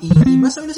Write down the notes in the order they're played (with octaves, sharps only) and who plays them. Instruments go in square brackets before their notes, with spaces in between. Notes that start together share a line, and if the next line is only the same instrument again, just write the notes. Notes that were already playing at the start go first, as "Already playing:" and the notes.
[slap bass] F3
D#3
A#3
C4